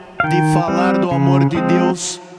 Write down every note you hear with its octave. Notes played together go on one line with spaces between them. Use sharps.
F5
D#3 G5
G3 C4
C#3
F3 G#3 C4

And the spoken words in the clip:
de falar do amor de Deus